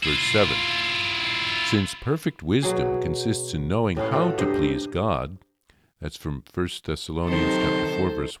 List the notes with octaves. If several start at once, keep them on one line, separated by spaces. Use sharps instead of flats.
E4 F4
B2 F#3 G#4
A2 B3 C#4 F5
A3 F4 F#4 A4
G2 C3 C5 D#5
C3 D#3 F#3 A4 C5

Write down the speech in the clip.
verse 7. Since perfect wisdom consists in knowing how to please God, that's from 1 Thessalonians chapter 4 verse